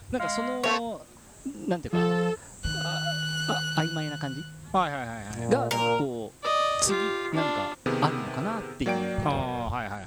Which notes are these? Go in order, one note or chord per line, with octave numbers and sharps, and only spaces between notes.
G#3 F5
A3 C4 C#5
F3 A4
D#3 F#6
A#2
A#2 A#4
D5 D#5
F4 G4
D4 F4
C3 D#3 B3 G#4
F#3 A#3 D5 G5 D7